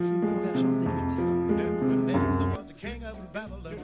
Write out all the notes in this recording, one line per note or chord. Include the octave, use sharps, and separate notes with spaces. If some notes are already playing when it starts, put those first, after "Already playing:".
Already playing: F3
G#3
C3
F2
F3
G#3
C3
F#2